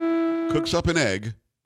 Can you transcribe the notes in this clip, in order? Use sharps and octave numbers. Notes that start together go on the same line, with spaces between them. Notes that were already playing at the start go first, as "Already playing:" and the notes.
Already playing: E4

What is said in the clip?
cooks up an egg,